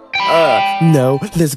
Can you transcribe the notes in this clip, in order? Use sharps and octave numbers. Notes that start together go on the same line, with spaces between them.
G5 B5